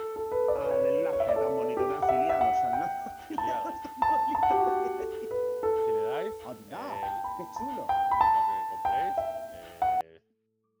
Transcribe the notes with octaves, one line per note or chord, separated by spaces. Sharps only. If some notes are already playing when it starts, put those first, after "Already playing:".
Already playing: A4
A4
B4
D5
C#5
B4
C#5
B4
C#5
E5
D5
A4
G4
F#5
E5
E5
F#5
G5
A5
A5
A5
F#5
G4
F#4
G4
A4
B4
A4
A5
G5
B5
A5
G5
B5
A5
G5
E5
F#5